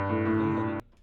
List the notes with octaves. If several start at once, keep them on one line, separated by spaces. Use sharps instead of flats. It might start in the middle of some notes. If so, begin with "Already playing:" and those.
Already playing: G2
A2
A2